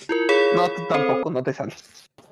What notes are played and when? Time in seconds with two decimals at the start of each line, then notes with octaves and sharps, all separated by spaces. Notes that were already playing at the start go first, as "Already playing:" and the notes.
0.09 E4 F4 A#4
0.29 G#4 C#5 F5 B5
0.94 C4 A4 C5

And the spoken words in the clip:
No, tú tampoco, no te sales.